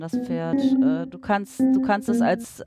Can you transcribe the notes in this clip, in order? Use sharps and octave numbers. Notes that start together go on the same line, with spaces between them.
B3
C#4
C4
C4
A#3